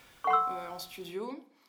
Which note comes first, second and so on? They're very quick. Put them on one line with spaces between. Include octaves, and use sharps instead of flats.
C#6 F#5 C6 E6